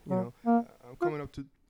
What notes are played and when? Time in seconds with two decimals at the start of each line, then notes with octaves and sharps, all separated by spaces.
0.10 F#3
0.46 A#3
1.01 F4